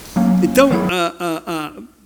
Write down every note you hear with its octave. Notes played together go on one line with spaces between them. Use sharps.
F#3 A#3 C#4
D#3 F#3 B3 E4 G#4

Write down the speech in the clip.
Então,